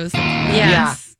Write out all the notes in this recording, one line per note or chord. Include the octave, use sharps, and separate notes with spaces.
D#2 F4